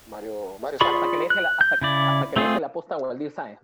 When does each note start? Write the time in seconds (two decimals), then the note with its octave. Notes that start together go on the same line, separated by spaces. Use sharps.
0.81 F4 G#4 D5 B5 C#6
1.30 F#6
1.61 G6
1.81 C#3 E4 D5
2.36 A3 C4 F4 G#4